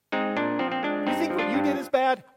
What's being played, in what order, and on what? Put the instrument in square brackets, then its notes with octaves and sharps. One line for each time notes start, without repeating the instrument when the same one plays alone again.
[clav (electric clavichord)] G#3 C4 D#4
A#2 D4
F3 C4
C4
G#3 D4
G2 C4 D#4
F3
D4 F4
G2